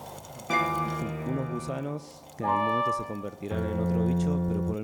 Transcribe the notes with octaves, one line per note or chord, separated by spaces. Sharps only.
D#2 D#3 E3 F4 D6 C7
D5 G#5 A#5 C6
F2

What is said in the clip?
Un- Unos gusanos que en algún momento se convertirán en otro bicho, pero por el